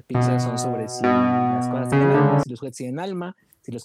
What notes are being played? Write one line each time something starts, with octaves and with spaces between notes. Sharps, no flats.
B2
B2
C#3
D3